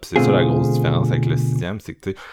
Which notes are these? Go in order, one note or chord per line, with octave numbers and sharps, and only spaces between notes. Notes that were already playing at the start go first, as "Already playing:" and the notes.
B2 D3 A3 C4 F4 G#4